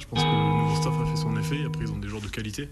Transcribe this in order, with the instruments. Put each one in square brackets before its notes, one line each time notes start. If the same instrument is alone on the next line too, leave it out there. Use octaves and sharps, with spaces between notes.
[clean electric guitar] D#3 B3 G#4